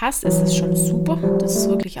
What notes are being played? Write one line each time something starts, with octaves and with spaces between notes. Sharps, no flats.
E3 F#3
F3 G3
G3 A3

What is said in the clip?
hast, ist es schon super, das ist wirklich